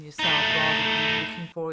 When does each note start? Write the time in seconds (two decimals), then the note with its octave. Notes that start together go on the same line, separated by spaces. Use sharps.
0.19 A3 D#4